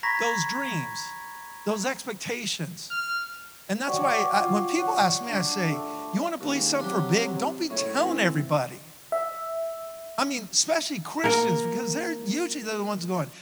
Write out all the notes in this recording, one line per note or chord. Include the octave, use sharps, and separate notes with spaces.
A#5 B5 C#6 G#6 A#6 B6
F6
F#4 G4 C#5 D5
F4
C#5 F#5
D4
A3
D#2 G#2
C3 F#3 D4 G4
F#1 A2 C#5
E3 C4
E5
A#3 A#4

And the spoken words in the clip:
those dreams those expectations. And that's why I, when people ask me, I say, You want to believe something for big? Don't be telling everybody. I mean, especially Christians, because they're usually they're the ones going,